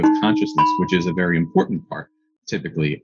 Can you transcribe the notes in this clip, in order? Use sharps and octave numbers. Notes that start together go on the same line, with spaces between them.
D#4
B5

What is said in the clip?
of consciousness, which is a very important part typically